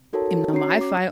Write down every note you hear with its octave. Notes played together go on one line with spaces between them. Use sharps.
D#4 F#4 A4 A#4 C#5 A5
C#4 F#4 C#5 A#5 C7
C#4 D6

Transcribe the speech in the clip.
im Normalfall.